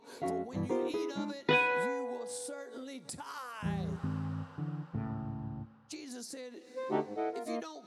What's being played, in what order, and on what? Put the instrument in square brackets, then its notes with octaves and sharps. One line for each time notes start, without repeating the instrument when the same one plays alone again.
[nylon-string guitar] F2 G#2 C#4 F#4 E5 F5
G2 B2 E3
B3 D#4 F4 G4 A#4 C5
E4 G#4 B4
G#3 D4 D#4
[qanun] B4 F#5 G#5
[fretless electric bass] A1 E2 E3 G3
G2 D#3 G#3 C4
D3 E3
G#1 C#2 A2 C#3
[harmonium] C5
D3 A3 D#4 F#4 G4 A4
G#2
E4 A4 D#5 F#5
F4 A#4
A#3 F4 D#5